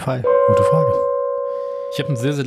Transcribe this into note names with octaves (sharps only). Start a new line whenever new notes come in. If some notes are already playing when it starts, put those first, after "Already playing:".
B4 C#5 C6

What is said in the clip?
Fall. Gute Frage. Ich habe einen sehr, sehr